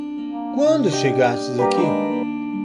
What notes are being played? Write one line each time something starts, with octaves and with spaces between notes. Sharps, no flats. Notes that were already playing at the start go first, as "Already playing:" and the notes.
A#3
C3 D4
G4 D#5
G3 A#3 G4 B4 A#5
G#3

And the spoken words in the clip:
quando chegastes aqui?